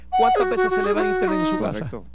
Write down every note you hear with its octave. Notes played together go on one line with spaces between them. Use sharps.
F#5
G#4
F#4
F#4
F#4
G#4
D#4
F#4
D#4